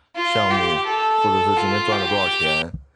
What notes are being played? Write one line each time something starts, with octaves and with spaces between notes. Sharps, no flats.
F4
G4
A4
F4
G4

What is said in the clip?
项目。或者是今天赚了多少钱，